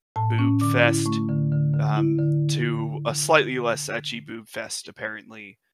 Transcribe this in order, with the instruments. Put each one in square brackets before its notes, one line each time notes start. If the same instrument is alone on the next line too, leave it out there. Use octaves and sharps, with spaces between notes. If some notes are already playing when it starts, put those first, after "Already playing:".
[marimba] A2 A5
C#4
D3 D6
E4
A3 C#6
D3
D3
D3
E4
D3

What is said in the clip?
boob fest um, to a slightly less ecchi boob fest, apparently,